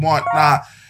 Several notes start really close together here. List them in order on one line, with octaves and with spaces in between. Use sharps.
C#6 F5 A#5 F#5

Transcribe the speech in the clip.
whatnot